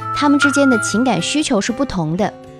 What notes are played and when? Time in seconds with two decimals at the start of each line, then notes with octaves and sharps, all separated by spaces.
0.01 E6
0.42 F6